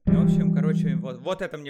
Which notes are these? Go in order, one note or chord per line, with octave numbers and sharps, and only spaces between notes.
E3 F3 G3 G#3